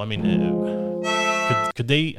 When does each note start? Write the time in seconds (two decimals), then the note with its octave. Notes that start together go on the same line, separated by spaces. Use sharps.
0.16 F3 G#3
1.04 A3 E5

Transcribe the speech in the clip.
I mean, uh, could could they?